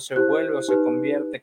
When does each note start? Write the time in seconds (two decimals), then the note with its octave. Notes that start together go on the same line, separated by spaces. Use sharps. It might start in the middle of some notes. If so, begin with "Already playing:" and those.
0.16 E4 G4 C5 F#6
0.68 D#4 G4 B4